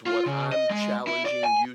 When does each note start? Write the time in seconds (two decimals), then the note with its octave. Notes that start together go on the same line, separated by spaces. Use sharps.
0.06 F4
0.26 C#3
0.52 D#5
0.70 G#3
1.07 E4
1.26 D5
1.44 G#5